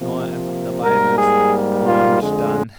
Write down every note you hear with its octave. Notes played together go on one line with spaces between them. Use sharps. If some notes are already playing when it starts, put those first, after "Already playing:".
Already playing: C3 F3 A#3
G#2 G3 A#3 A#4
G#4
F4
F2 D3 G#3